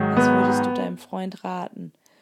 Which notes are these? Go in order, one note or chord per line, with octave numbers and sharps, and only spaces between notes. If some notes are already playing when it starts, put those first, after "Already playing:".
Already playing: G#2 D#3 F#3
B3